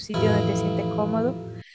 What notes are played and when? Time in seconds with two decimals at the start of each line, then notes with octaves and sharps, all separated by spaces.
0.14 A1 F2 E4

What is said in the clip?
sitio donde te sientes cómodo.